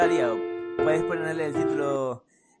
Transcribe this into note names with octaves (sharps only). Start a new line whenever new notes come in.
F4 A4
F4 A4
E4 G4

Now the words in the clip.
haría. Puedes ponerle el título,